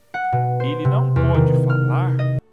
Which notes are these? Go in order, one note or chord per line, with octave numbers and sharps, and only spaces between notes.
F#5
B2
C5
C3
E2
D#3
F6
D#5